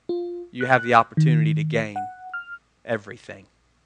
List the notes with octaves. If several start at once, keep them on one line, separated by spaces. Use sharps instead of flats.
F4
F#6
D#3
F#5
F6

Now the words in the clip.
you have the opportunity to gain everything.